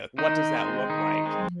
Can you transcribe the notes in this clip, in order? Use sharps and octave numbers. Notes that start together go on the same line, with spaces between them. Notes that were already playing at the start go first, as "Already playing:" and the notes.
D#3 D#4
G#3 C4
D#3 D#4
G#3 C4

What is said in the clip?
Like, what does that look like? Mm-hmm.